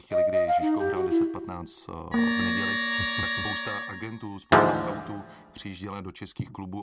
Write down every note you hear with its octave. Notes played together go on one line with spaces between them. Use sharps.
D#5
D#5
F5
D#4
G4
F#4
E4
A#3 C#5 D5 A#5
D2 G#2 E3 F3 G3 G#3